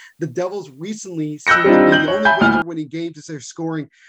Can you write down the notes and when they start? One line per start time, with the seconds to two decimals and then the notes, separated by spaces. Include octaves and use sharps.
1.47 E6 F#6 G6 A#6 C#7
1.64 G3 C4 D4 D#4 F4
1.92 G6 F#7
2.08 C#5
2.25 E5 G#5 B5 G6
2.41 D2 E4 F6